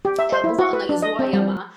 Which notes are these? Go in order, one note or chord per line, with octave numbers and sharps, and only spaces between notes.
G4
E5
C5
E4
F#4
B4
D4
D#5
C4
G3